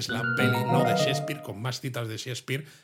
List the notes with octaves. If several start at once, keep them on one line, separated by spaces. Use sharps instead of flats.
B2 A#3 F#6
F6
A#2 G#3 B3 F6
A#5
D#3 F#3 B3 F5
D#5
F5
D3 D#5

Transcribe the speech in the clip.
es la peli no de Shakespeare con más citas de Shakespeare